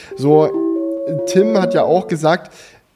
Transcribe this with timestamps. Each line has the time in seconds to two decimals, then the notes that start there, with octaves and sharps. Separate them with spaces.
0.11 G4
0.33 G4
0.54 E4
0.76 C#5
0.97 C#5
1.19 F4
1.40 C#5
1.61 A#3
1.82 A4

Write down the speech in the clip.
So, Tim hat ja auch gesagt,